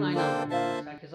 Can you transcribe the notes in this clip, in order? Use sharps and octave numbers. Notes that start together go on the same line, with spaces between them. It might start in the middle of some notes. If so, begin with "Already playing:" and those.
Already playing: D3
A#3 D4 A4 C5 G5
A#3 F4 C5 E5 A5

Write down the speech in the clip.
aynı anda gelmesi. Herkes